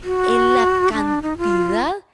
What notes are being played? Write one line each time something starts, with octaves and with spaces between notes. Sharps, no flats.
F#4
D4
D#4
F4